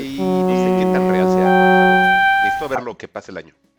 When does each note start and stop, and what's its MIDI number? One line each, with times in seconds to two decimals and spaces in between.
0.20 2.24 54
1.45 2.65 79